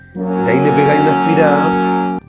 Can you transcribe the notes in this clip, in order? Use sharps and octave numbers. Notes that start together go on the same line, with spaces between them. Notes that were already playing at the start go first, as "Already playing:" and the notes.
F#3 A#3 C#4